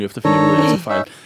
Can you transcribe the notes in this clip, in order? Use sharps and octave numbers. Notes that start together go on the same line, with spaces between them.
D#3 D4 A4 C#5 A#5
C#4 D#4 E5